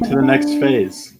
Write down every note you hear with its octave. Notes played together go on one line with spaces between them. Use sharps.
A#3
G#3
A#3
C#4
D4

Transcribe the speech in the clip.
to the next phase,